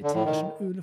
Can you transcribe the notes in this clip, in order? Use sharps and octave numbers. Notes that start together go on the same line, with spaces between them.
D3
A2
D#3